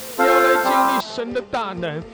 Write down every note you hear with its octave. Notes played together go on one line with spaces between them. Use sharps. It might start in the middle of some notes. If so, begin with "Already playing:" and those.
F4 A4 C5 F5
G3 C4 G4 C5